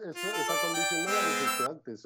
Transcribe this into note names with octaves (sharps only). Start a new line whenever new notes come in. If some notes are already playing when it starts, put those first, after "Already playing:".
F4
A4
D5
G5
G#3 B3 C4
E6